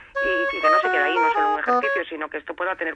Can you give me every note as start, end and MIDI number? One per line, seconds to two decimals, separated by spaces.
0.16 0.48 73
0.48 0.63 85
0.64 0.80 75
0.83 1.13 66
1.15 1.32 70
1.35 1.55 68
1.67 1.79 59
1.83 1.97 73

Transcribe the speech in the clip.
y que no se quede ahí, no solo un ejercicio, sino que esto pueda tener